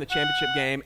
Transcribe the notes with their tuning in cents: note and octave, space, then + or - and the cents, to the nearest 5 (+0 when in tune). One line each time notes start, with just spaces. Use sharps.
F#5 -5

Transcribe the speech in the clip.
the championship game.